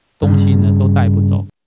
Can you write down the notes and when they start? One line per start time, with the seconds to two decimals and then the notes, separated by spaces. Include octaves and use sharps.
0.23 G2 C#3